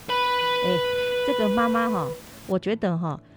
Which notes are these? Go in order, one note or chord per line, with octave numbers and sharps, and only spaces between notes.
B4 B5